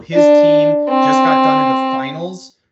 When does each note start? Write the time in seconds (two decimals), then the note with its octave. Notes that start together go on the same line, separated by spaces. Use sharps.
0.13 D4
0.89 C4